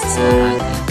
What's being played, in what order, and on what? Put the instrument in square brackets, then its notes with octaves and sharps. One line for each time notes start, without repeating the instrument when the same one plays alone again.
[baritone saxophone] B2 [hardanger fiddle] B4